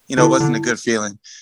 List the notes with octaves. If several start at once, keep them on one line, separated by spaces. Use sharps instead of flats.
D3 E4
D3